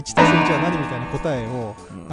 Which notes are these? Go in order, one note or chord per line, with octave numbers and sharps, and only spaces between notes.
E2 D4 D#4 B4 A#5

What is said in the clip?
1, たす1は何みたいな答えをうん。